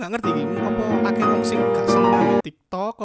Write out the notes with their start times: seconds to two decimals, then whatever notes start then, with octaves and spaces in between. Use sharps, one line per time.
0.23 A2 F#3 A#3 D#6
0.56 A2 F#3 A#3
0.89 A2 F#3 A#3
1.22 A2 F#3 A#3 D#6
1.55 A#2 G3 A#3
1.88 A#2 G3 A#3 D6
1.96 B5
2.04 A#5
2.13 G#5
2.21 A#2 G3 A#3